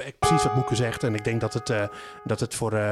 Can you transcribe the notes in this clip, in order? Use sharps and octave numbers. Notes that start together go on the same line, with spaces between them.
G#4 F#5 D6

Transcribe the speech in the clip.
precies wat Moeke zegt. En ik denk dat het, dat het voor,